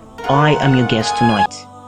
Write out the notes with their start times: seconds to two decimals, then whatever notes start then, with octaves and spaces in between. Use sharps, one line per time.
0.18 A#4
0.24 F4 G#4 F#5
0.61 F4 G#4
1.00 F4 G#4 G#5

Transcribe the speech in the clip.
I am your guest tonight.